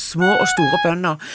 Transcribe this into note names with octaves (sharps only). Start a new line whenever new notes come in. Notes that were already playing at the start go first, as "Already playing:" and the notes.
F#5
G#5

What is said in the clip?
Små og store bønder.